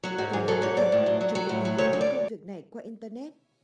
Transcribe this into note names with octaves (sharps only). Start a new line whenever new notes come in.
F#3 F#4
G#2 F#4
G#2 G#4
F#3 A4
G#2 C#5
G#2 D5
A2
F#3
F#3
F#3
A2
F#3
D2 C#5
D2
D5